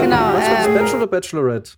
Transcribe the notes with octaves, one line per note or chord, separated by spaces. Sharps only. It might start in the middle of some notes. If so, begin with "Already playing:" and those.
Already playing: D#2 D#3 G#3 F4 F#4
F#4
G4
G4
G#4
A#4